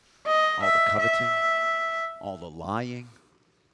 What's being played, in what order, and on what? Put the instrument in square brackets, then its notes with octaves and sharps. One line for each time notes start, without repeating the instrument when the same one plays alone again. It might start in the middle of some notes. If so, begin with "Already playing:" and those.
[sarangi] D#5
E5
E5